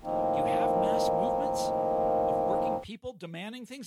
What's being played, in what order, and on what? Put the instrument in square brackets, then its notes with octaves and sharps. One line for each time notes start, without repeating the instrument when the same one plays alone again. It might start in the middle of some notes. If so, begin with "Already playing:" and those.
[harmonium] A2 D#3 F3 A#3 C4 D#4